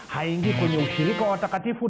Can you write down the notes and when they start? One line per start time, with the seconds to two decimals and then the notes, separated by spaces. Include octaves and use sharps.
0.43 B2
0.55 B2
0.67 B3
0.78 F3
0.90 F3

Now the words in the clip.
haingii kwenye ushirika wa watakatifu